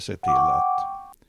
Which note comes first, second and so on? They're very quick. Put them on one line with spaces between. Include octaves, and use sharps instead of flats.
F#5 D6 C#6 G5